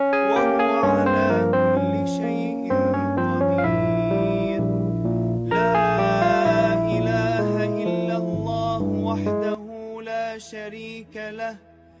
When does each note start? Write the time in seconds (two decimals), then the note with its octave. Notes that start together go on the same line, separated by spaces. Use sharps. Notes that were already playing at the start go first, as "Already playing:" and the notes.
Already playing: C#4
0.13 G#4 G#5
0.36 A#3 G4 G5
0.59 G#4 G#5
0.83 G2 C#4 C#5
1.06 C4 C5
1.30 F3 A#3 A#4
1.53 C4 C5
1.77 C#4
2.23 A#3
2.70 G2 C4 C5
2.94 C#4 C#5
3.17 F3 C4 C5
3.41 C#4 C#5
3.58 F5
3.64 A#1 E4 E5
4.11 G3
4.58 A#1
5.05 A#2
5.51 A#1 A#4 A#5
5.75 G#4 G#5
5.98 G3 G4 G5
6.22 F4 F5
6.45 A#1 E4 E5
6.92 A#2
7.39 G#3
7.86 F3
8.33 G#1
8.80 G2
9.26 G#3